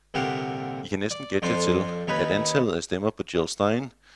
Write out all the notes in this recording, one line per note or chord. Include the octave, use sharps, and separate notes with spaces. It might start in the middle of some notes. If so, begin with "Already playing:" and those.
C2 A#2 D3 G4 F5 F#5
D5
F2 D4 F4 A4 C5 C6
D#2 C#4 D#4 B4 B5